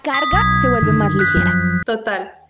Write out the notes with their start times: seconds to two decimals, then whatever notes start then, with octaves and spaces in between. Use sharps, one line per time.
0.13 D#6 B6
0.33 B1 D#6 G#6
0.81 F#2 D3 D#3
1.19 F#6 G6 B6
1.36 F#2 F3